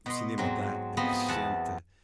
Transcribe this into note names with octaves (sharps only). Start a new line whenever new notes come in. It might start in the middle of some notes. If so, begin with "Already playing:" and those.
B2 D#5 C6
G#2 F#3 C4
F3 B3 C4 D#5
E2 F#5 A5